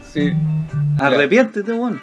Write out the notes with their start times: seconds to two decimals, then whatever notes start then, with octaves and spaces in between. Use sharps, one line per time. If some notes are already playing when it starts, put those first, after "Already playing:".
0.18 F3
0.31 D#3
0.73 D3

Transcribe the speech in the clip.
Sí, Arrepiéntete, weón.